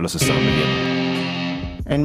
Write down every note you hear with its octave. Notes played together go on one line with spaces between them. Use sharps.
F2 C3 D#5